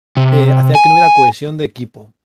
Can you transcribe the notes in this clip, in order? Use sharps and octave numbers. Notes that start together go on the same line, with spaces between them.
C3
G#5